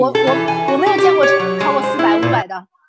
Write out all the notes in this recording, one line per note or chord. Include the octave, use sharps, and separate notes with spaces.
A4
E3
G#5
F#4
G4
G4
C#5
F#3
G#3
C5
E4
A#2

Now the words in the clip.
我我我没有见过超过四百五百的。